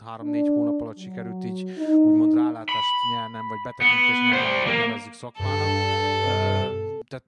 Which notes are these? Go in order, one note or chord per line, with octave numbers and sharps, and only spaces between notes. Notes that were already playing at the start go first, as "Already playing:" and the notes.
D4
F#3
D#4
B5
B3
G3 C5
A#3
G2 A4